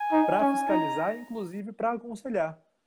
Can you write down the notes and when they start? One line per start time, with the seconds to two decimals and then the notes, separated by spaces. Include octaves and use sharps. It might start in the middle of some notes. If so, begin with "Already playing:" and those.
Already playing: G#5
0.12 D#4
0.41 C#4 G#5
0.69 D#4 A#5